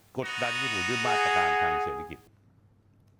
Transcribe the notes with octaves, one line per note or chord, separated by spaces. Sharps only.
B3 D#4 F#4
G#4 F#5